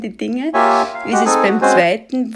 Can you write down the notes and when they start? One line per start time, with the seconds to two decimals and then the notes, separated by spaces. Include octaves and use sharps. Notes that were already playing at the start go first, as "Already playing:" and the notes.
0.54 A#3 F4 G4 C#5 E5 G#5
0.95 F5
1.12 G#3 F#4 G4 F#5
1.26 C4 D#4 G#4 A4 G#5
1.47 F#4
1.62 G#3 C4 C#4 F#4 C5 G#5